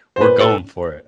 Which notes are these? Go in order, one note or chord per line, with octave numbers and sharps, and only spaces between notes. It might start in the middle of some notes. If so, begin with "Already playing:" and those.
C5
A#2 B4
A4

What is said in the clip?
We're going for it.